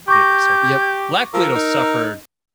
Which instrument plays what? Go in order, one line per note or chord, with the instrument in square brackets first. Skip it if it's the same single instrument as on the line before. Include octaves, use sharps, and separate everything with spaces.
[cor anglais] G4 [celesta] C#6 D6 A#6 [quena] G6
[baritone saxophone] F3 [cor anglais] A#4 [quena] E6
[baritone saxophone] D#4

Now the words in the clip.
in theaters so yep Black Widow suffered